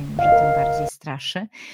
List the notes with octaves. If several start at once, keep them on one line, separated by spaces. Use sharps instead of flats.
F5
D#5
A#4